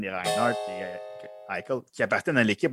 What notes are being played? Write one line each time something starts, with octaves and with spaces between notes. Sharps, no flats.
F#4 G#4 C5 D#5 F#5 A5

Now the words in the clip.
les Reinhardt, les euh, qui appartiennent à l'équipe.